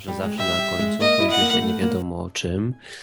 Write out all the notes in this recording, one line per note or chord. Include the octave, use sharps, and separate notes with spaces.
G3
G#3
G3 E5
G3
G#3
A#3 D#5
E4
F#5
A#3
A#3
A3
A#3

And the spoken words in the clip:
Że zawsze na końcu kończy się nie wiadomo o czym.